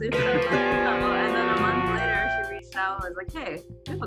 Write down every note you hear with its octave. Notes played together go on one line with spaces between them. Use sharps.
F3 A3 B4
B3 C#4 G4 D5 G#5
F#4
E5 G5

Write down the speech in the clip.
If so, let me know. And then a month later, she reached out and was like, "Hey, we have a